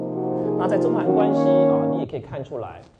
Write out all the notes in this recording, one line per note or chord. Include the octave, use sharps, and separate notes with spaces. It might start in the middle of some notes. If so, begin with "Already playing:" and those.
Already playing: C3 F3 A#3 D#4
F#4
G#4
F4
D#3 F#3 A#3 C#4 F#4
C#5